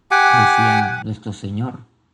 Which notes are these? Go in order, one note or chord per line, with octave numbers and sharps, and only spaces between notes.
G4 F#5 G#5 D6